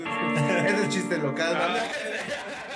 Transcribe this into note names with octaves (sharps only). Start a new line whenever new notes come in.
A#3 D4 A4 C#5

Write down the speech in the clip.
Ese es chiste local, ¿no?